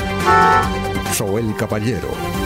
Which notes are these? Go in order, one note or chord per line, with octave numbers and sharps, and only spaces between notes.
F#4 A4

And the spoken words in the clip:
Soel Caballero.